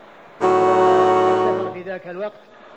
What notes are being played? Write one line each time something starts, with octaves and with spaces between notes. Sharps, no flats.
A2 D#3 F#3 F#4